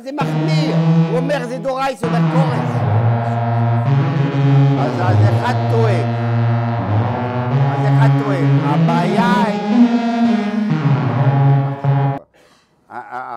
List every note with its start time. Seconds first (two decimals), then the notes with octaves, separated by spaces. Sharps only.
0.21 D#3
0.67 E3
2.03 E3
2.26 D#3
2.49 B2
2.64 A#2
2.80 G#2
2.95 A#2
3.86 C#3
4.01 E3
4.16 C#3
4.31 C#3
4.77 B2
4.92 A#2
5.07 G#2
5.23 A#2
6.78 F#2
6.88 G#2
6.96 A#2
7.05 B2
7.51 C#3
8.42 C#3
8.57 D#3
8.72 E3
8.88 A#3
9.03 G#3
9.18 F#3
9.33 G#3
9.72 B3
9.79 A#3
10.25 G#3
10.70 D#3
10.81 C#3
10.93 B2
11.04 A#2
11.16 C#3
11.84 C#3